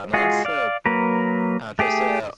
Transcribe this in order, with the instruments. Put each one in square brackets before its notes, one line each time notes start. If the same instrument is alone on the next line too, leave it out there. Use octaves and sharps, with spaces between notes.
[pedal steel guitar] G#3 F4 F#4 G#4
D5 F5
F#3 A#3 A#4 B4
A3 G4 G#4